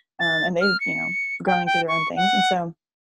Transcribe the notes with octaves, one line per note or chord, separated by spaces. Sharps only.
A6
F6
C#7
G5
G5
C#6
F#5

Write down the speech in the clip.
um, and they you know growing through their own things and so